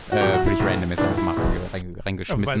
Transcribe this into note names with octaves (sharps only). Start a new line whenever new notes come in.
F#4
A1 A2 F#3 G4
F#4
E4
B1 A2 E3
B1 A2 E3 D4
E4
F#1 E2 B2